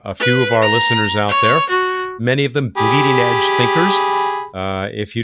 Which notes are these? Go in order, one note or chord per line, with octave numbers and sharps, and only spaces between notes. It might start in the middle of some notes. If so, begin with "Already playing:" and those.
B4
A#5
C#5
F#4
G4 G#4 B5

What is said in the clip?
a few of our listeners out there, many of them bleeding edge thinkers, Uh, if you